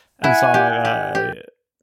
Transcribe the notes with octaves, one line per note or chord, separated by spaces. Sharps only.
E4 F#5 G#5
G4
F#5 G#5
G4
G4